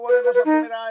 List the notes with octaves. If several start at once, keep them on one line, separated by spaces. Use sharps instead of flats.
B4
B4
B4
D#4